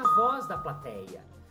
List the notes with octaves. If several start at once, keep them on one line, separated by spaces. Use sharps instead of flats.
D#6